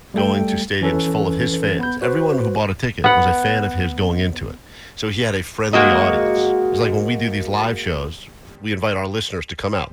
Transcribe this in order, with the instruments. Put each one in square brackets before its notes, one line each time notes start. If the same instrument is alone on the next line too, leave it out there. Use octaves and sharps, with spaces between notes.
[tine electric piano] G3 A3 A4 G5
E3 C#4 A4 B4
B3 B5 G6
F#4 B4 C5
[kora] B3 F#5
[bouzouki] G#3 A#3 F#4 D#5